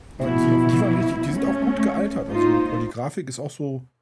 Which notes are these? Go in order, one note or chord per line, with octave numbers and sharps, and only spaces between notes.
B2 F3 E4
A3 C#4
A#3 D#4 F4 C5